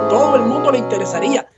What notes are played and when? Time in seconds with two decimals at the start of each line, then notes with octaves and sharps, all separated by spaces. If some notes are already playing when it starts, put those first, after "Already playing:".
Already playing: G#2 E3 A3 C#4 G#4
0.48 B2 F#3 C#4
1.13 E3 A3 C#4 F#4